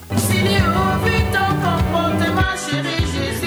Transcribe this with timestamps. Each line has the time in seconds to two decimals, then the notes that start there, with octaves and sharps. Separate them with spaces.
0.10 G2
0.23 C#5
0.41 B1
0.75 B5
1.02 F#2
1.63 F#2
1.87 D#4
2.14 C4